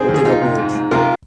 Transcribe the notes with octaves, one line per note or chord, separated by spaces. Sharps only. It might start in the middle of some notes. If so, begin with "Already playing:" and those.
Already playing: C2 C4 G#4 C5
D#2
G#4
D#4 F4
C3
G#2
G#2
C3 F4 A#4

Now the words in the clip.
Ou teve algum outro?